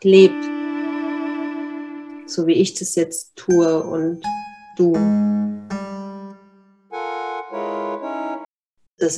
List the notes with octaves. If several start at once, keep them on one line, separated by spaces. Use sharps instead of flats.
D4 E4
G5
G#5
G#2
G3
F4 A4 A#4 F#5 G#5
G#3 E4 F4 A#4 B4 C#5
C#4 D#4 E4 C#5